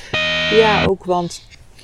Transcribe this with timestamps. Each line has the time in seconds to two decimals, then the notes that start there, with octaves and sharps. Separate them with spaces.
0.14 E2 D#5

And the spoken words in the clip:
Ja, ook, want